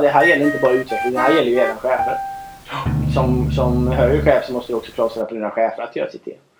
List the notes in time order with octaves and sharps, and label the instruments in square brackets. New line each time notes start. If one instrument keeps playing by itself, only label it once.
[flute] A#6
D#5
G5
D#4
G4
[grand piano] G5
[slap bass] D2 B2 D#3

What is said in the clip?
Det här gäller inte bara utvecklare, det här gäller ju även chefer. Som, som högre chef så måste du också kravställa på dina chefer att göra sitt.